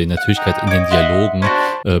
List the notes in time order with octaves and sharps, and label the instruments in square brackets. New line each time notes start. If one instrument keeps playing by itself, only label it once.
[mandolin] F#5
[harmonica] D#4 G5
[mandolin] C#5 D6 [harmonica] D#5
[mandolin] E5 F#5 C6
[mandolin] C#4 D4 F#4 [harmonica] C5 A5 B5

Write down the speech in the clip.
die Natürlichkeit in den Dialogen äh,